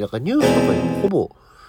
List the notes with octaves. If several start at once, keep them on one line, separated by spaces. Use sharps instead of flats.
E2 B2 G#3 C4 D#4